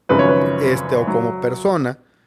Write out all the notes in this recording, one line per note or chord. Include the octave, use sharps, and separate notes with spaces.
G#1 F#2 C#3 F3 B4
C#5
B4
F#3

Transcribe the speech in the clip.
este, o como persona,